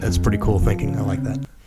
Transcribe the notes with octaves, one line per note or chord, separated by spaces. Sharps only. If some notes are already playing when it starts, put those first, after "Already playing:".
F2
G#3
F2
F3
C#3
C4
C#3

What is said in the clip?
that's pretty cool thinking. I like that.